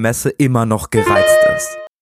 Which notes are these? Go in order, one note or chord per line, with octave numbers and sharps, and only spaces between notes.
A4
F4
D#5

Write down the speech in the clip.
Messe immer noch gereizt ist.